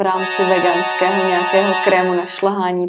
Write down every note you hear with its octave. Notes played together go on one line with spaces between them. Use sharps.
F#4 C#5 D#5 A5 A#5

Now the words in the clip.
rámci veganského nějakého krému na šlahání,